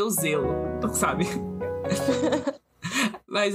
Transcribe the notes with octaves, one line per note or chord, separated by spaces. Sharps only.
F#3 C#5
B4
D#2 F#4
D#4
B3 F#4
C#3
F#3 G#4
F#2
F#2 B4
C#3 C#5
C#5
B3 B4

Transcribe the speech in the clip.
o zelo, sabe? Mas